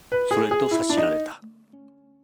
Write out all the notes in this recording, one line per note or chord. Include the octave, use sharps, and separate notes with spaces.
B4
G#4
G#4
E4
D4
D#4